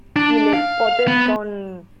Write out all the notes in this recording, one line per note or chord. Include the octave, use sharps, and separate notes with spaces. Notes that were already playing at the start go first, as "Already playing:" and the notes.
D4
F5
B3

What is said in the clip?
i les potes són,